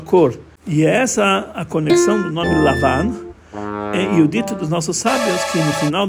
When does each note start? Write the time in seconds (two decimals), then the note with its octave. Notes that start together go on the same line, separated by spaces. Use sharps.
1.90 F4
2.43 E2 G3 G#3 C4 F4 A4 A6
3.54 G#2
4.36 G3
5.06 C#5 D5 E5 G#5 A5